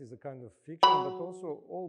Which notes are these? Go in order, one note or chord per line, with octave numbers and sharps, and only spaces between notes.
F#3 B5